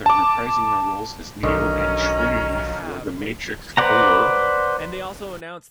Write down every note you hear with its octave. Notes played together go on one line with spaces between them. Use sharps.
A5 D6
B1 D3 D#3 C#4 D#5 A#5
B4 C5 D5 F#5 A#5